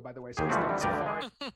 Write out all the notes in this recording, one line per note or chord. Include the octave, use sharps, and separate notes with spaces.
D#2 G4 G#4
E3 F3 G3 A3 C4 F#4
D3 G3
D2 G2 G4 A#4 D5 D#5
D3
G#3 G#4